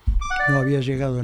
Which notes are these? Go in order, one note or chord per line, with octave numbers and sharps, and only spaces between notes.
D6
F#5
D5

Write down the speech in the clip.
no había llegado